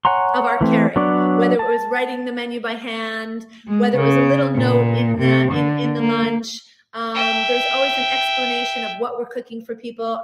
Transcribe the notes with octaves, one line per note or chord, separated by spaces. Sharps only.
C#5 F#5 G#5 A#5 C6
E3 A3 C4
F#3 B3 D4 C#5 D5
A5
G#3
C#3
A#2
C3
D3
A#3
E5 G5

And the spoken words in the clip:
of our caring, whether it was writing the menu by hand, whether it was a little note in the in in the lunch. Um, there's always an explanation of what we're cooking for people.